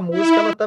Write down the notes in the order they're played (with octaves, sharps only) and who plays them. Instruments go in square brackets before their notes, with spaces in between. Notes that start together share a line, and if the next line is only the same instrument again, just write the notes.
[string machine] E4